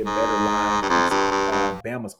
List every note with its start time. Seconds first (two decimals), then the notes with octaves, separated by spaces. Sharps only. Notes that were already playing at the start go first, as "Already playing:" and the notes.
0.06 G#2
0.82 G2
0.90 F2
1.10 G2
1.31 G2
1.52 G2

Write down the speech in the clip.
a better line against uh, Bama's